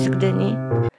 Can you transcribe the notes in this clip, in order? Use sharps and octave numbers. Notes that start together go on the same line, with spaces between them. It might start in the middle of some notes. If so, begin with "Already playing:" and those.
Already playing: C3
A#2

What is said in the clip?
z Gdyni